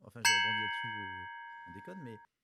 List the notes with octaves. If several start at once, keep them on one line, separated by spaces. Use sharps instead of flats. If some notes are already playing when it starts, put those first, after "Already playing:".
A#5 G6 G#6 C7 C#7 F#7